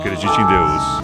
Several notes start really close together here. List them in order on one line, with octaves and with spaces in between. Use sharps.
D6 A4 G#5